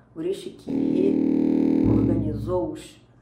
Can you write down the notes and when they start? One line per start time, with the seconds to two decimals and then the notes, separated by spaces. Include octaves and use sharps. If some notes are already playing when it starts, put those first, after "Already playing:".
0.67 D#1
1.84 B1 A2 G#3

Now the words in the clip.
o rishi que reorganizou os,